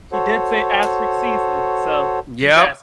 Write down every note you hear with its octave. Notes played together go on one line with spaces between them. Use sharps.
F#4 A4 C5 C#5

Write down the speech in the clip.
he did say asterisk season. So Yep. congrats,